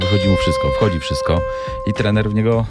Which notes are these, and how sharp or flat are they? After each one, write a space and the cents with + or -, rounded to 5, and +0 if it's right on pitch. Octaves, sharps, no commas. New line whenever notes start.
C5 +10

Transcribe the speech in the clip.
wychodzi mu wszystko, wchodzi wszystko i trener w niego